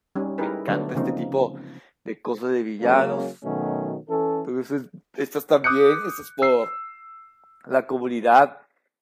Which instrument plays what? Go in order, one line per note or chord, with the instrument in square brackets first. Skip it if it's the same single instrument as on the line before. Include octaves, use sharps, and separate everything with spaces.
[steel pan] G3 C#4 D#4
D#4 E4 G4 G#4 A#4 B4
D3 F#3 A3 B3 D4
C#3 F3 G#3 A#3 C4 D#4
[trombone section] C#3 F#3 G#3 A#3 C#4
B2 D#3 F#3 A3 C#4
E3 C#4 A4
[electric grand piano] D6 D#6 F#6 G6 C#7
E6 C7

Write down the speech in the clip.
me encanta este tipo de cosas de villanos. Entonces, estas también, esto es por la comunidad